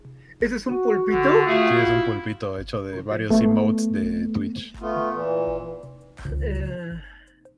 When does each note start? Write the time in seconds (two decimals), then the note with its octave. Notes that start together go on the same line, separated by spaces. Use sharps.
0.68 F#4
1.10 D3
1.46 A3 F4 G#4
1.74 E4
3.30 A3 B3
4.81 A3 B3 F4
5.13 A#2 E3
6.25 C#2